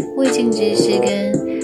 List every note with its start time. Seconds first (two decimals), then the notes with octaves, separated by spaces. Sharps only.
0.24 D3
0.41 A#2
0.57 A2
0.69 A2
0.74 A#2
0.91 B2